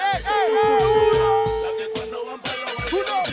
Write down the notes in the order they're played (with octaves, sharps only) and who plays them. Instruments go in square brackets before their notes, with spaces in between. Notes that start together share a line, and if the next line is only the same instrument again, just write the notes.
[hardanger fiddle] A4 A#4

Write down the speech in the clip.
ey, ey, uno. Uno,